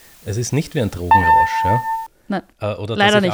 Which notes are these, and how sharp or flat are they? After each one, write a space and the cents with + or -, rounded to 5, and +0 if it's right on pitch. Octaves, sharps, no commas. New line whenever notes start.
A5 +30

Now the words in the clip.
es ist nicht wie ein Drogenrausch, ja. Nein, äh, oder leider nicht.